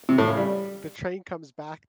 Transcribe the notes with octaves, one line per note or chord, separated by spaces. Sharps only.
C3
A2
C#3
G3